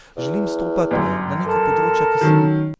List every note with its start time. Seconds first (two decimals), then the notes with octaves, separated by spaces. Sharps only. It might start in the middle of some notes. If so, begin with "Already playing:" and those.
0.17 E2
0.91 G1 F#2
1.46 A4 A#4
2.21 D#3 F#3 C#4